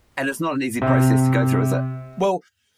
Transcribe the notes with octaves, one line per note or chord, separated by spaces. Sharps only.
C3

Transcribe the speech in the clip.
And it's not an easy process to go through, is it? Well,